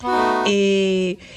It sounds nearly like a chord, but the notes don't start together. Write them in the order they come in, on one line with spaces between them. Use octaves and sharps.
B3 F#4 D#4 A3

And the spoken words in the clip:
Eh,